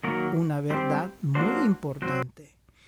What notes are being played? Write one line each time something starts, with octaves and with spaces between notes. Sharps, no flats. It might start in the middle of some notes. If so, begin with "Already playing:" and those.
D#3 F#3 A#3 F#4 A#4
G3 C4 G4 C5
F#3 A#3 D4 F#4 C5
F#3 C4 F#4 C5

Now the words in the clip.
una verdad muy importante.